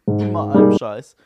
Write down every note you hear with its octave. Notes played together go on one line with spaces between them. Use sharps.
G#2
G3 A#3 D#4 G#4